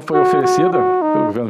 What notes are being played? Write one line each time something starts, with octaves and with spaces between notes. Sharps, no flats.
F#4
F#4
F#4
D#4